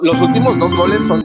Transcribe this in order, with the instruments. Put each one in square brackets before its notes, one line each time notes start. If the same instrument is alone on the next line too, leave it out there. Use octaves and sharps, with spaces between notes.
[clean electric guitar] B1 C4 G5
B2 E3 B3
F#2 C#4 F4
F#4 C6
D#2 B2 A3 D4 A4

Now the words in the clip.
los últimos dos goles son